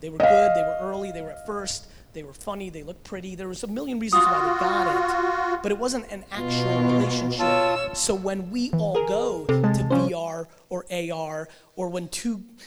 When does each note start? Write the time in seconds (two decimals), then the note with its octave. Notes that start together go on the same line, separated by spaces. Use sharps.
0.20 D#5 F5
4.13 F4 F#4 D#6
6.36 B2 F4
7.39 F4 C#5 A5 E6
8.73 E3
8.95 G#4 A#4
9.49 C3 A4
9.64 G#3 A5
9.90 F3 C#4 D4 C5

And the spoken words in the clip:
They were good, they were early, they were at first, they were funny, they looked pretty. There was a million reasons why they got it, but it wasn't an actual relationship. So when we all go to VR or AR, or when two